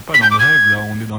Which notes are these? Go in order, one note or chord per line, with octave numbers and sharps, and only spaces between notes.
B6
G6
D6
G#6